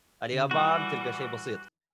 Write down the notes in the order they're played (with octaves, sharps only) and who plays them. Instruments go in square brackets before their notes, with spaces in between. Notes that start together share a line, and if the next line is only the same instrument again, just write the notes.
[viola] E3 G3 [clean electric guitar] F#4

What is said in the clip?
اليابان تلقى شيء بسيط.